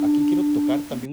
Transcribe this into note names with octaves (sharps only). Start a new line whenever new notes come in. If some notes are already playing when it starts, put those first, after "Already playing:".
Already playing: D4
A#3